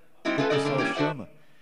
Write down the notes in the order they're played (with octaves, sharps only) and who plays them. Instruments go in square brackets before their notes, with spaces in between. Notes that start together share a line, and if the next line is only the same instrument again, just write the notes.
[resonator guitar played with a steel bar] G3 C4 D#4 E4 F#4
A3 C#4 F4 A4 B4
F#2 C#3 B3 A4 D5 D#5
D3 A3 A#3 C4
E3 G3 A#3 C#4 E4 G4
D4 F#4 G4 C5 E5 F#5